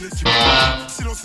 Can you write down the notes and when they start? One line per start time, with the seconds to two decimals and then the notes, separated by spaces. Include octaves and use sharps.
0.26 A#2
0.45 C3